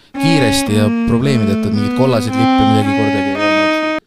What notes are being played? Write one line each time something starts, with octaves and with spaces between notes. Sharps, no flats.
C#4
A#3
A3
B3
C4
C#4
D#4